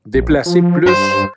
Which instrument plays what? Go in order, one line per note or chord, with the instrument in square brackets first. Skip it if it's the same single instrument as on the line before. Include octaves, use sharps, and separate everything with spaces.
[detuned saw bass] A#1
F3
[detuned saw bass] G2 [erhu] C5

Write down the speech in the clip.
Déplacer plus